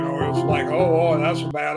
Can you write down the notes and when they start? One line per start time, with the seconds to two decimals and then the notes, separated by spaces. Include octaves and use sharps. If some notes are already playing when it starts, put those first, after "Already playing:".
Already playing: E3 E4
0.21 C3
0.36 F4
0.50 C3
0.80 C3
1.09 E3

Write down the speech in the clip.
know it was like oh, oh that's a bad